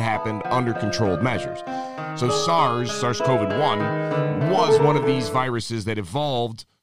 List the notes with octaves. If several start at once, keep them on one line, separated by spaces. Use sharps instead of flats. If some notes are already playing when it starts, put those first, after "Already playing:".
Already playing: E4
B3 A5
F3 F#5
F3 D#5
D#5
F3 D5
F4 D#5
C4
D#3
G#4 D5
G#4
G#3
E4 B4
G#3
D#3
D3 B4
A3
A#4
D3 A4
A#4
E3 A4